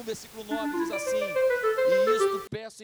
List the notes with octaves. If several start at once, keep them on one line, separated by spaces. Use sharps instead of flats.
D4
D4
F4
E4
D5
C5
D5
C5
B4
A4
C5
C5
A4
G4